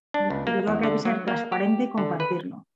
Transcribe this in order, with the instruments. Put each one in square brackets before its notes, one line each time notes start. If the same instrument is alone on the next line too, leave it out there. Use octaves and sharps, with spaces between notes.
[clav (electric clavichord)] D4
C#2
A#3
E2
D3
F#3
A#3
G4
D3
B4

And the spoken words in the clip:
yo creo que hay que ser transparente y compartirlo.